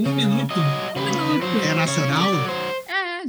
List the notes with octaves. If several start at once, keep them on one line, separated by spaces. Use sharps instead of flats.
C#3
F#3 D#5
C#3 B4
F#3 C5
C#3 C#5
C#5
D5
F#3
C5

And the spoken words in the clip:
Um minuto? Um minuto. É nacional? É,